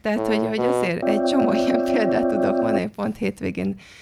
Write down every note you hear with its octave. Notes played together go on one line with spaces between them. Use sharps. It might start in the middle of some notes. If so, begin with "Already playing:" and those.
A2
B2
C4 F4 C#5 D5 E5 G5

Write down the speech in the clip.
Tehát, hogy, hogy azért egy csomó ilyen példát tudok mondani, pont hétvégén